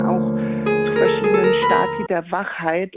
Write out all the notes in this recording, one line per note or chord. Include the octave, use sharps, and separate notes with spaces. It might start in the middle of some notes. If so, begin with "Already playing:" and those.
Already playing: D#2 D3 F3 A3 C4 C#5
G#4
A#4
A4
G#4
A4
A#4
B4
A#4